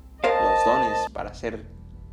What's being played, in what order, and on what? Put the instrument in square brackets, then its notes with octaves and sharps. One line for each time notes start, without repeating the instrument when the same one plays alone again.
[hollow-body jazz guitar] A#4 C5 F5 [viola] D#5 A5